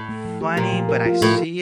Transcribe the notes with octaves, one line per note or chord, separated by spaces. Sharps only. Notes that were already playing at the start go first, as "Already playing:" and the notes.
Already playing: A2
A3
F3
G4
A#2 G4
F3
A#4
F4
A2 F4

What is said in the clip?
funny, but I see